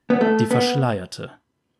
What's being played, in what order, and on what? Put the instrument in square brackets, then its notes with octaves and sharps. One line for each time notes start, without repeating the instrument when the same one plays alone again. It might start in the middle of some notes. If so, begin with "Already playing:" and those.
[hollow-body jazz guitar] B3
A3
B3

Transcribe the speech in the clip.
Die Verschleierte.